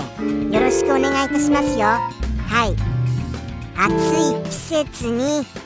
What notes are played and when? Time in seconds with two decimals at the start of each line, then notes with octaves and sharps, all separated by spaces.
0.19 A3 D4 G#4
0.52 E4 F4 G4 A4 A#4 C5
1.01 D#4 F#6 B6
1.30 D4
1.51 B4 C5 A5
1.82 A#5 B5 F6
2.20 B1 A3
2.42 G2 E3
2.65 G#1
2.86 B2 D#3
3.18 D#1 F2
3.86 E3 G3 E4 A4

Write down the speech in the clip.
よろしくお願いいたしますよ。はい。暑い季節に